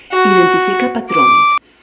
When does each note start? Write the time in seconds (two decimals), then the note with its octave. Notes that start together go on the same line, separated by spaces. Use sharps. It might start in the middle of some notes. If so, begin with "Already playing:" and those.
0.12 F#4
1.11 D6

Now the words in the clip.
identifica patrones